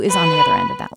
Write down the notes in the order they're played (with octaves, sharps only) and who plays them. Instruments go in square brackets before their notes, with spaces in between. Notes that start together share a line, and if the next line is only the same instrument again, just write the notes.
[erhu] B4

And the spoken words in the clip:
is on the other end of that